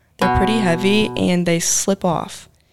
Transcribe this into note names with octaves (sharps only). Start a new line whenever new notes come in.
B2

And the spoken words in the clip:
They're pretty heavy and they slip off.